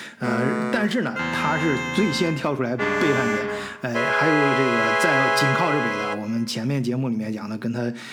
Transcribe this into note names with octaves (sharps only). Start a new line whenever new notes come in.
B2 A3
E2 C5 F6
C#2 G2 G#3 D4
G#4 B4 C#5 E5 G#5 C6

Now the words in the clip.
呃，但是呢，他是最先跳出来背叛你的，呃，还有这个在紧靠着北的，我们前面节目里面讲的，跟他